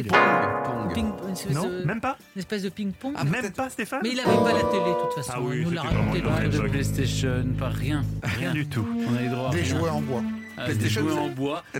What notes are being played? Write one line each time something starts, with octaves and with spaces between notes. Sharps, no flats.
A#2 C#3 G#3 B3 F4
F2 A2 F3 F#3 A#3 D#4 B4 D5
G#1 A2
A#3
F5
F#2
A3
B6
G#2
F4